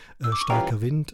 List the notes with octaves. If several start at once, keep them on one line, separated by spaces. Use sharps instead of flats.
E6
D6
C#6
E3 G3 C#4 F4 G5 A#5